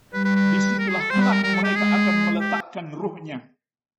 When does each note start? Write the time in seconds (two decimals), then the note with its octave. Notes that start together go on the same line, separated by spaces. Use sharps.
0.13 G3 B4
0.25 B4
0.36 B4
0.79 A#4
0.89 G#4
1.00 A4
1.10 G3 C5
1.21 B4
1.32 A#4
1.43 G3 A#4
1.55 A4
1.64 G4
1.75 G#3 G#4
2.40 G4